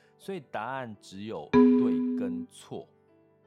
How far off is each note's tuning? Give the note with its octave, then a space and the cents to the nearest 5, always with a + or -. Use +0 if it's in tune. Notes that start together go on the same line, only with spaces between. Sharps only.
B3 +20 G#4 +0 B5 +0